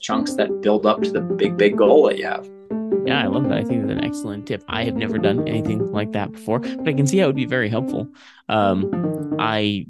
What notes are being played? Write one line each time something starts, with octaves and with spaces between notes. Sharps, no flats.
C4
D4
C4
G3
G3
A3
G3
F3
G3
F3
G3
A3
G3
A3
G3
C4
A#3
C4
D4
C4
A#3
C4
C4
D4
A#3
C4
A#3
A3
F3
G3
D#3
D#3
F3
G3
A3
A#3
C4
C4
C4
D4
C4
D4
A#3
A3
G3
F3
D#3
D3
D#3